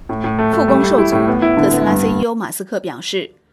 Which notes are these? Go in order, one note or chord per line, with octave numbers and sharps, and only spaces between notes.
A2
A2
A3
A3
G3
G3
E4
A2
B3
E4
D3
B3
G2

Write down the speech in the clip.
复工受阻，特斯拉 CEO 马斯克表示，